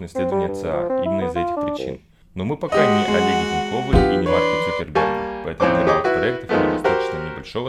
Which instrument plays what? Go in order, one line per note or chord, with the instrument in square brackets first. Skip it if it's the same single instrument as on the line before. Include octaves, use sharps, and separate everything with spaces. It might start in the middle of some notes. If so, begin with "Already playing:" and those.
[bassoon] C4
G3
G2
F3
C4
E4
B3
F4
D4
C2
[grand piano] G#3 G4 D#5 [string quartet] F#4 F#5
[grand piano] G#3
[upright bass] E3 D4 [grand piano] B3 F4 G4
[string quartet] B4 D5 C6 [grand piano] C#5
[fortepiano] G3 A#3 G#5 A5 C#6
F2 A2 C4 C#4 C5 D6
G4 G#4 C#5 D#5 C#6 D6
E4 F#4 B4
D#3 F3 G#3 A3 B3
F#4 G4 A#4 C5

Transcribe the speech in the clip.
на исследование ЦА именно из-за этих причин. Но мы пока не Олеги Тиньковы и не Марки Цукерберги, поэтому для малых проектов будет достаточно небольшого